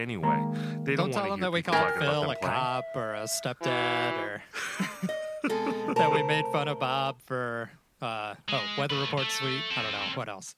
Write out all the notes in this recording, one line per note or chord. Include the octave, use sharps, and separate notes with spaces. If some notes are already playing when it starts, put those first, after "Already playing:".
D#3 G#3 A#3 A#5
A#4 G5 G#5 F6
E5
E3 F#4
D#5
B2 G#3 B3 C4 G#4 A4
C3 A3 A#4 C5 A5
G#3
A3 B4
A3
C4 A4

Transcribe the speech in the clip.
anyway. They Don't don't, tell them that we called Phil a playing. cop or a stepdad, or that we made fun of Bob for uh, oh weather report suite. I don't know what else.